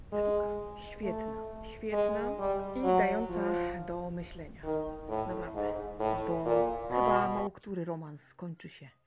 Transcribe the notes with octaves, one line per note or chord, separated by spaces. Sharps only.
G#3
A3
G#3
G3
F#3
F3
D#3
A2
G#2
A2
A#2
B2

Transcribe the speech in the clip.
Sztuka. Świetna. Świetna i dająca do myślenia. Naprawdę. Bo chyba mało który romans skończy się